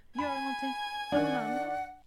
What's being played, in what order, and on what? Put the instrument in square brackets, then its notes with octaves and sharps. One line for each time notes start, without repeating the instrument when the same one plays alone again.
[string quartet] G#5 G#6 [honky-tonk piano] B5
[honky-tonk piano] D#3 D4 [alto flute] F#5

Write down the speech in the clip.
Göra någonting för någon annan.